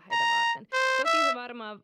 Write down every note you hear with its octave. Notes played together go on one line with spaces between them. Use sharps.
A#5
C5
E5